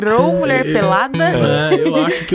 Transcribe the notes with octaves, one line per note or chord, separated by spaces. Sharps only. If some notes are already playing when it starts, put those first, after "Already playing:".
F3 C5
C#5
C5
E3 C5
E3
B4
A#4
C5
B4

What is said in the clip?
roll, mulher É, pelada. É, eu acho que